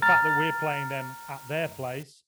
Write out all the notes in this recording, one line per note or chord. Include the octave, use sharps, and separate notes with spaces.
A#5 F6 A6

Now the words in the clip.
fact that we're playing them at their place